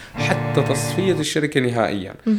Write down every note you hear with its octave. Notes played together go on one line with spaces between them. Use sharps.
A#2 D3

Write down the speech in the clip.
حتى تصفية الشركة نهائيا.